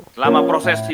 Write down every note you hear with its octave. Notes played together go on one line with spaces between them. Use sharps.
F3 A#3 C#4 F4
A2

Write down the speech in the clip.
Selama proses di